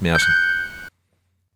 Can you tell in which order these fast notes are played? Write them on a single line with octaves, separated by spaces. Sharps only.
G6 C#7 F#6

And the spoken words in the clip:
Märchen.